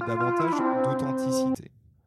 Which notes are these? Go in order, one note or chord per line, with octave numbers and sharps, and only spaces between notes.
F4
F4
E4
D4
C4